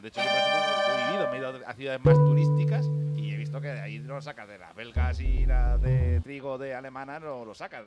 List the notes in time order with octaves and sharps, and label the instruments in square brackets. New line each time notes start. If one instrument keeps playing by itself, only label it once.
[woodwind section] G3 G#3 D5 [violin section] G5
[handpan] D3 B4
[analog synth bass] D#2
F#1
F1
G1
C3
E2